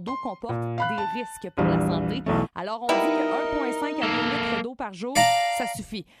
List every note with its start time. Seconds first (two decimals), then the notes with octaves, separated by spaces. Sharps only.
0.07 C6
0.49 A#2
0.78 F5 B5 F#6
0.98 A5
1.58 A#1 E2 E3 G3
2.26 B1 E2 A3
2.89 B2 G3 D#4 E4 A#4
4.03 A#3 A4
5.16 D5 F5 A5 A#5